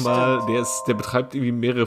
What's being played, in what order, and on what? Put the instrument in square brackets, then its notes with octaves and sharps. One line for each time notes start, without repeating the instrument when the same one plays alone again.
[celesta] C5 D#5 E5 A#5 C6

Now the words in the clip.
mal, der ist, der betreibt irgendwie mehrere